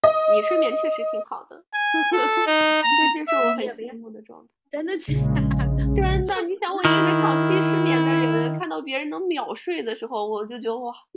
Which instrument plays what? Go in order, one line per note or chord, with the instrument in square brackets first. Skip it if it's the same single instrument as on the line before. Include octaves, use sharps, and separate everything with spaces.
[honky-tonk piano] D#5
[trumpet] G#5
A4
D#4
A#5
E5
[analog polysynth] A#1 C#3 G#3
[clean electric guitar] D#3 [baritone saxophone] E4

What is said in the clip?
你睡眠确实挺好的，这这是 我很羡慕的状态。真的假的？真的，你想我一个长期失眠的人，看到别人能秒睡的时候，我就觉得哇，